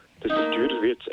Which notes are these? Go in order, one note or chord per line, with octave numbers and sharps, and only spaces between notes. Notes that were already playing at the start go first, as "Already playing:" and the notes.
A3 A#3 D#4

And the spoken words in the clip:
desto teurer wird es